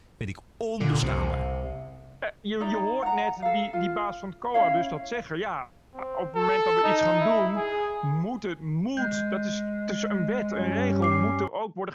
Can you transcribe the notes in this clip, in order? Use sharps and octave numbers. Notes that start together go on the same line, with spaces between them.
A#2 D3
C2 C3
D#4 E4 D5 A#5
F#5 A#5
A4 F5
F4
C#4 E4 C#5 F5
C4
A4
D#4
E4
G#4
G#3 G6
G2 G3 C#4
D6 C7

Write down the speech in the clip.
vind ik onbestaanbaar. Eh, Je, je hoort net die, die baas van het COA dus dat zeggen. Ja, op het moment dat we iets gaan doen, moet het, moet, dat is, het is een wet, een regel, moet er ook worden